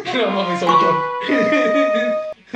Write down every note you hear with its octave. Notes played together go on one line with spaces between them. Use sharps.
F4
B4 G#5 C#6
D#5